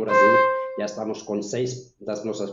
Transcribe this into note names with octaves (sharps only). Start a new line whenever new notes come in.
C5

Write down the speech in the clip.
Brasil já estamos com seis das nossas